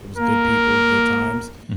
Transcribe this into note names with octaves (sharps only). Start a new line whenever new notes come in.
A#3 A#4